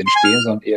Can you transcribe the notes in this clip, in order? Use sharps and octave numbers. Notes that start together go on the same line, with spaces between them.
C6
G#5
F6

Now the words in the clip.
entstehen, sondern eher